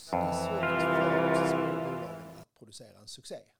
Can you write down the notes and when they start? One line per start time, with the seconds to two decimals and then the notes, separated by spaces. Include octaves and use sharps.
0.13 F2 E3
0.63 C2 F4